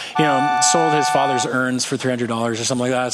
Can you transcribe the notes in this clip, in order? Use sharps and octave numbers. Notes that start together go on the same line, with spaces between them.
F#5 A5 D6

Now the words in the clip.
you know, sold his father's urns for $300 or something like that.